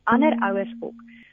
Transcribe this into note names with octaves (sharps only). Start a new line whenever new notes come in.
A#3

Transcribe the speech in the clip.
ander ouers ook.